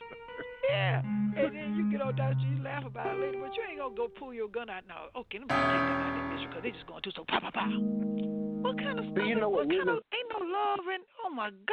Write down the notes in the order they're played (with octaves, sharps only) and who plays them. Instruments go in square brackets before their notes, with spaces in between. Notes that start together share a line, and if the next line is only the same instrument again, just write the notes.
[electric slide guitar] A#4
B4
C3
G#3
G#4
G#3
C3
[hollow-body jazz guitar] G4
[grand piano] E1 C#4 E5 G5 D#6 G6
[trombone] D#3 [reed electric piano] G#3 A#3